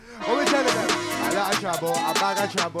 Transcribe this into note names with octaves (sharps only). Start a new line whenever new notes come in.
D#4 F4 D#5 F5 B5 C#6